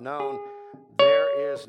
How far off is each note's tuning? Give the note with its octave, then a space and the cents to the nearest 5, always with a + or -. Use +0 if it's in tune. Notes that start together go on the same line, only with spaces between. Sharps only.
G#4 -30
C#5 +20